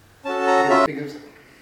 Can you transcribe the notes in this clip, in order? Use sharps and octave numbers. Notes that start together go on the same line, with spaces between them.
C#4 F#4 A4 A5
A#5
C#4 F4 E5